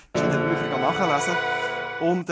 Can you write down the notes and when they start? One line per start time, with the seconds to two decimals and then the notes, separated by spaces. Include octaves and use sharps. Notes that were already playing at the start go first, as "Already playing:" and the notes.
0.15 A#1 D3 F3
0.47 B4 F#5